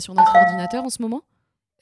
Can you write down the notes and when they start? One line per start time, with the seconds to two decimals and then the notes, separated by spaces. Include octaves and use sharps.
0.18 A5
0.26 E6
0.35 F5